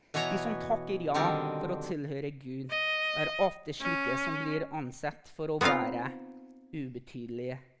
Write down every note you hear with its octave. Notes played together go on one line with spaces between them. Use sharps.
B2 E3 B3 C#5 A#5
B2 D3 D#3 G3 C4
D#5
C#4
B3 C4 D#4 F4 F5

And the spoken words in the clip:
de som takker ja for å tilhøre Gud, er ofte slike som blir ansett for å være ubetydelige